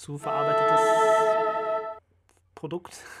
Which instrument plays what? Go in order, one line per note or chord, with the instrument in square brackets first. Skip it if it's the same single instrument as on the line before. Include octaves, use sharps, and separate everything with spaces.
[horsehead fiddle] A4 E5